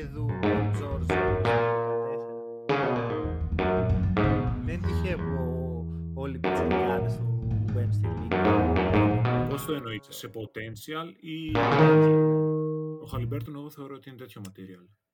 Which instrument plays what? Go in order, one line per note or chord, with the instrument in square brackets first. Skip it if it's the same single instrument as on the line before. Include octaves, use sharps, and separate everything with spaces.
[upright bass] C#3
A#2
F#2
G#2
G#2
F#2
E2
F#2
G#2
A#2
C#3
B2
A#2
G#2
E2
E2
E2
F#2
A#2
F#2
F#2
G#2
C#3
B2
B2
F#2
E2
F#2
E2
F#2
E2
F#2
A#2
A#2
A#2
G#2
G#2
G#2
E2
E2
F#2
G#2
E2
F#2
F#2
G#2
A#2
B2
D#3
C#3
G#2
A#2
B2
C#3
D#3
A#2